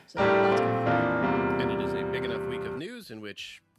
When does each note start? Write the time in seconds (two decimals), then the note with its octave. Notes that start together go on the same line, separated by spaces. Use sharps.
0.17 A2 G3 D4 G4 A#4
0.51 A#2 A3 C4
0.86 F2 E3 A#3 D4 F4
1.21 E2 C3 G3 A#3 F4